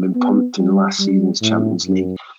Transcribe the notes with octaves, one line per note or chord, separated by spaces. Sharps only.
B3
G3
G3
A2
F#2